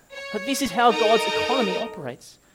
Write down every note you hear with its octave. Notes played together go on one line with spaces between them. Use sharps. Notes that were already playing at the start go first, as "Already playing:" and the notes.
C#5
D#4 A4 A#4 D#5 A#5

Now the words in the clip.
that this is how God's economy operates.